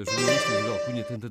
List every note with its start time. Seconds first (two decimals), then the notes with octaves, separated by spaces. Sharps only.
0.07 C5
0.17 G4
0.28 D5